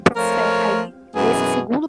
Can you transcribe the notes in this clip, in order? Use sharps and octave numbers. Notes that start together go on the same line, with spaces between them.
F3 A3 A#4 C#5
F#2 B2 E3 G#4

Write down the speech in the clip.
processo. Aí, nesse segundo